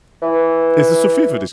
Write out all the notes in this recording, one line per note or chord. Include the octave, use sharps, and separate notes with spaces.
E3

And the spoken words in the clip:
Ist es zu viel für dich?